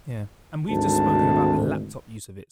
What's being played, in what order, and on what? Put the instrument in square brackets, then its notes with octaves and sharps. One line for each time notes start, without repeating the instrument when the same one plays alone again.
[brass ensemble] G#1 D2 [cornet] A5